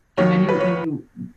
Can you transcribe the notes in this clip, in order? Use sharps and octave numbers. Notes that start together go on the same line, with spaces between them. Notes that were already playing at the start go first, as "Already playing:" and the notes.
D#2 D#3 F#3 C#5
B4
C#5